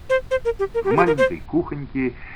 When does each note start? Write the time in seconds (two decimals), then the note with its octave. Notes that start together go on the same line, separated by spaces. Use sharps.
0.10 C5
0.31 C5
0.45 A#4
0.59 G4
0.74 A#4
0.85 G4
0.91 A#4
0.97 G4
1.07 A#4
1.18 C5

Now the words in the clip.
В маленькой кухоньке